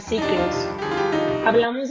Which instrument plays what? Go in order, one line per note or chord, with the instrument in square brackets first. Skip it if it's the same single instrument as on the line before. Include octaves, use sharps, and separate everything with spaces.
[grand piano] F2
D#4
C3 D#3 D4
F2 F4
C3 D#3
G2
G4
D3 F3 G#4
F4
G2 G4
D3 F3 D#4
C2
B2